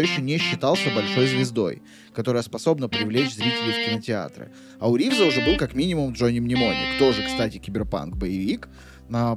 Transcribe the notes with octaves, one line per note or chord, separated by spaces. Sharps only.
F3
F3
G3
A#3
C4
A#3
D4
C4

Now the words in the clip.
еще не считался большой звездой, которая способна привлечь зрителей в кинотеатры. А у Ривза уже был как минимум Джонни Мнемоник, тоже, кстати, киберпанк-боевик, а,